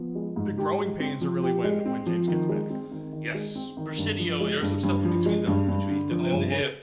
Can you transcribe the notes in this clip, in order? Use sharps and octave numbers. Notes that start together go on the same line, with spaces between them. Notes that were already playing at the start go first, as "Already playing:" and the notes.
Already playing: F3 B3
G#3
G#2
G4
G#3
C4
F3
G4
G#3
C4
F3
D#3
G#3
C4
D#3
D#3
G#3
C4
D#3
G2
F3
G#3
G2
G2
F3
G#3
G2
G2
D3
F3
G2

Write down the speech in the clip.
The growing pains are really when when James gets back. Yes. Presidio There was is some stuff in between though, which we definitely Oh, have to we'll, hit.